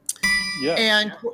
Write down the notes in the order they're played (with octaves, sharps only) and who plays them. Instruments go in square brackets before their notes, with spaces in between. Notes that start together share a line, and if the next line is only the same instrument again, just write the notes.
[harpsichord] B5 D6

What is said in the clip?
Yeah. And